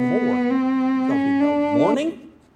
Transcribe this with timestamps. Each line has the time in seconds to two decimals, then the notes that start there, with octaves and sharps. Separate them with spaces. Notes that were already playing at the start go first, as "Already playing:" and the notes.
Already playing: B3
0.51 C4
1.11 C#4
1.41 D4